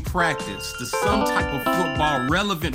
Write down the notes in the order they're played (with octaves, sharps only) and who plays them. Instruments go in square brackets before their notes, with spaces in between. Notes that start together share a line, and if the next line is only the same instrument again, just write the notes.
[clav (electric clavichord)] A4 C5 [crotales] F6
[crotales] F7
F7
F6
[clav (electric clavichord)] A4 C5 [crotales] D7
[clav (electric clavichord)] G#4 B4
[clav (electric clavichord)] A3 C4 [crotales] F6
[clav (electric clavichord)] B3 D4
[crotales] A6
F7
[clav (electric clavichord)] C4 E4 [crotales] E6
[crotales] F7
G#6